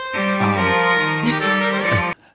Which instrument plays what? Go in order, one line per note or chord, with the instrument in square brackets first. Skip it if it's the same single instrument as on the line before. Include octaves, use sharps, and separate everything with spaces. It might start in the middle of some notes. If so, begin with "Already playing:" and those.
Already playing: [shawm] C5
[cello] G3
[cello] F3 [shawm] A#4
[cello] D#3
[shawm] G4
[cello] G3 [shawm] A4
[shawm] A#4
C5
[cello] F3 [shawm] D5